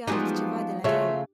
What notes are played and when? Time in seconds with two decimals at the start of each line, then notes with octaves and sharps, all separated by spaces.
0.07 F3 F#3 G#3 B3 D4 D#4 F4 G4
0.84 C#3 F#3 A3 F4 C#5 E5